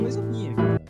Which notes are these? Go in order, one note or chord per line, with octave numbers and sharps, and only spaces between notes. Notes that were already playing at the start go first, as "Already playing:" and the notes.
Already playing: A2 E3 G3
A2 E3 G3